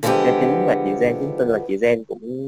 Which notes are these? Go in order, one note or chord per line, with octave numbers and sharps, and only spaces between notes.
D3 E3 F3 G#3 B3 G4